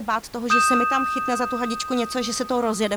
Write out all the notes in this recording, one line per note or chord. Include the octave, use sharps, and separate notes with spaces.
D#6 G6 E7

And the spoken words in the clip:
bát toho, že se mi tam chytne za tu hadičku něco, že se to rozjede